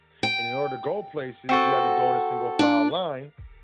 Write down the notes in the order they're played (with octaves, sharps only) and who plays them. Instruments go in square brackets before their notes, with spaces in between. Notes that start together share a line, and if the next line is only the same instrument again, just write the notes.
[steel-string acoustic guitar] G5
[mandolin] C4 F#4 A4
[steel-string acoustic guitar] D4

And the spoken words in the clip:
And in order to go places, you had to go in a single file line